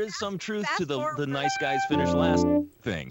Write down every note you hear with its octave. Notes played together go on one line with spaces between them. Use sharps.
G5
F2 D4